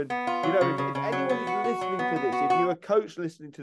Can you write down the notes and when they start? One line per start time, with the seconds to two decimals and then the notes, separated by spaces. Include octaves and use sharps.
0.10 B3
0.27 F4
0.43 F#3
0.61 C#3
0.78 C#3
0.95 C#3
1.12 F#3
1.29 B3
1.47 F#4
1.64 F#4
1.81 F#3
1.99 B3
2.16 B3
2.32 F#4
2.50 F#4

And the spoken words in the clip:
And, you know, if, if anyone is listening to this, if you're a coach listening to